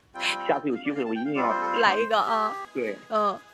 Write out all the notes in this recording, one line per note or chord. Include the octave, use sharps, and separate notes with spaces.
G3 C4 F4 G5
F5
D5
F5
A5
G5
F5
G3 C4 F4 D5
C5
A4
C5
G4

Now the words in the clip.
下次有机会我一定要来一个啊。对，嗯，